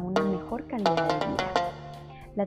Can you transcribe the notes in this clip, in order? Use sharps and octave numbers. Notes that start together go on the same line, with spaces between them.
D#3
E3
E3
F3
G3
F#3
F3